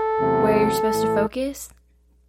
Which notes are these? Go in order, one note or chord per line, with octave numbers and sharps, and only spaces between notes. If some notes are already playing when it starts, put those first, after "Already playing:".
Already playing: A4
E2 C3 F#3 A3
A2 E3 A3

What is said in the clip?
where you're supposed to focus